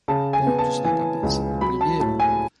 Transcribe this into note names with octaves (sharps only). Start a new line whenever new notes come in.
C#3 A5
G#5
B3
A5
E3 G#5
C#2
F#3 B5
A5
A2 A5
G#5